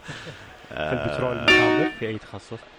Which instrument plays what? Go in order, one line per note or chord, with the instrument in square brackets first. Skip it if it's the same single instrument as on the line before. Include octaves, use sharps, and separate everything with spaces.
[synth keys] D#4 F#4 [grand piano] A6 D7 F7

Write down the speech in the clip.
في البترول محاضر في أي تخصص؟